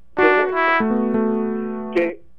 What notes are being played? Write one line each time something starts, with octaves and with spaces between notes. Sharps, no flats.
D4 F#4
E4
A3
B3
A3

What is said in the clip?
demuestra que